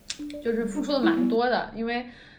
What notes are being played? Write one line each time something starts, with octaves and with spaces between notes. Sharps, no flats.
D4
D5
A4
G3
D4
D5
E4
B3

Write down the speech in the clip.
就是付出的蛮多的，因为。